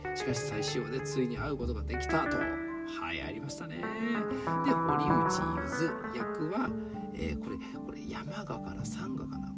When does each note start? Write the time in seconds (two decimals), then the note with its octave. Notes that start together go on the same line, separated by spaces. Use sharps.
0.05 F#4
0.20 G#4
0.36 G#4
0.52 G#4
0.68 A4
0.99 G#4
1.94 F#4
2.09 E4
2.26 D4
2.41 E4
3.83 A3
4.15 G#3
4.47 E3
4.68 E3
4.89 D3
5.10 E3
5.26 F#3
5.42 E3
5.57 C#4
5.72 B3
5.88 A3
6.04 A3
6.20 G#3